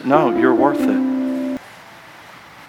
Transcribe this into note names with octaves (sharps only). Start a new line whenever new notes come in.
F4
E4
D4
C4